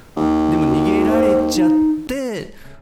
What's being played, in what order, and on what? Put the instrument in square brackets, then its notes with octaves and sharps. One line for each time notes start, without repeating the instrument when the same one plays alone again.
[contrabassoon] D#2
[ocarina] F#4
C5
D#4